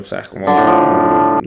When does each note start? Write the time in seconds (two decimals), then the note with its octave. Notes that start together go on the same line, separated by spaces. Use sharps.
0.47 D3
0.57 A2
0.67 F3